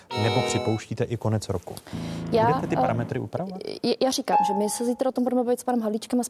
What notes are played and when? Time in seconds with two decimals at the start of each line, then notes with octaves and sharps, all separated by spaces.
0.11 B2 G#3 A#4 F#5 E6
1.93 A1 E2
4.32 C5 G#5 A5